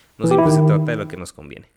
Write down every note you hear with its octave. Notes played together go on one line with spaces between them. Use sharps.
E3
G4
E4
D#3